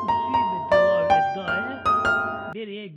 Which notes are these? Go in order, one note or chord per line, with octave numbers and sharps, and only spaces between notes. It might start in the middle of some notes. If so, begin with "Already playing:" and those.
Already playing: C6
A#5
A#5
D5
G5
F6
D#6
F6